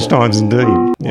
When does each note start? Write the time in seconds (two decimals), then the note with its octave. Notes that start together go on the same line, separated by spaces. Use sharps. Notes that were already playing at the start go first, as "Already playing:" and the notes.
Already playing: D4 G#4 C5 G#5
0.61 B3 F4 G#4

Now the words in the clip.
strange times indeed. why?